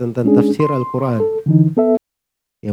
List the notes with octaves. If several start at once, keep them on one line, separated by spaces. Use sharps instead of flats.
G#3 C#4 D4 G#4
C6
A4
D3 E3 D#4
B3 A4 E5